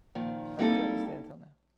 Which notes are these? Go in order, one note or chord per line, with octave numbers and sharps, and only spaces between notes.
A#2 D#3 F3
G3 A#3 C4 D#4 E4 A4